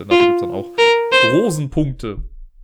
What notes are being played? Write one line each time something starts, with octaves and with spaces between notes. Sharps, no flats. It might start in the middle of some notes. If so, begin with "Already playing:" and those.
F4
A#4
C5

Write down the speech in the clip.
Denn dafür gibt es dann auch Rosenpunkte.